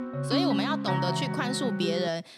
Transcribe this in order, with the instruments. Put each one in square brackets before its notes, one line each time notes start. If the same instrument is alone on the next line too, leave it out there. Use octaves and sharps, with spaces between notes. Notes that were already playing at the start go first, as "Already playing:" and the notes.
Already playing: [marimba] B3 [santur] C4 F#4
[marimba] C#3
C#4
G#3
G#3
[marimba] C#3 [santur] F#3 F#4
[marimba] E3
G#3
G#3
G3
G4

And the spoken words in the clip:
所以我们要懂得去宽恕别人。